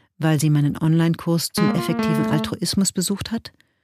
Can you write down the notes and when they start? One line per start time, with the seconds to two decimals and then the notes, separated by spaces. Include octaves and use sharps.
1.58 G#3
1.68 A#3
1.78 F4
1.89 A#3
1.99 A3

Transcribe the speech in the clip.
weil sie meinen Online-Kurs zum effektiven Altruismus besucht hat,